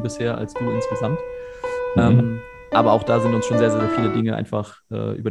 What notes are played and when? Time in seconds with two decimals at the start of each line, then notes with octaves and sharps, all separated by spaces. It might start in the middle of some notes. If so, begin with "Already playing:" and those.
Already playing: D4 D5
0.56 B4
0.67 B4
0.75 C5
0.92 B4
1.64 B4
2.72 D4 D5
3.08 C5
3.26 B4
3.53 D4 D5
3.80 E4 E5
3.98 F#4 F#5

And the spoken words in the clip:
bisher als du insgesamt. Mhm. Ähm, aber auch da sind uns schon sehr, sehr, sehr viele Dinge einfach äh, über